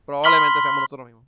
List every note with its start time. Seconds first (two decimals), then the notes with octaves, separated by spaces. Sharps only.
0.24 B5 C6 F6 B6 F#7 G7